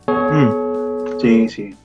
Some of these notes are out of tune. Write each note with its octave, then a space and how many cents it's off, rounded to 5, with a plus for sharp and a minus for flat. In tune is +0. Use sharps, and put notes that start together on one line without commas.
B3 +0 G#4 +45 C#5 +0